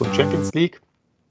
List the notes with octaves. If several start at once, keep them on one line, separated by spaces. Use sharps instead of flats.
G2